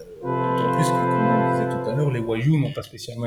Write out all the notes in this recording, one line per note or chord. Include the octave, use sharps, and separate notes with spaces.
C3 F3 F4 A4 B4 C5